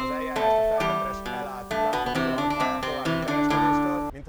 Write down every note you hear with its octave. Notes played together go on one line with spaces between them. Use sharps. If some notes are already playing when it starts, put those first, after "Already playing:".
Already playing: C4 C5
B2 A3 A4
E2 G3 G4
B2
G2 A3
B2 B3
B3
C3 E3 C4
D3 D4
D4
G2 C3 C4
C3 C4
C3 E3 C4
C4
D3 D4
A2 D3 D4